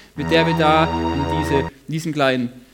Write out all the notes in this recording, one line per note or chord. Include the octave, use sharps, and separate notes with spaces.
E2 A#5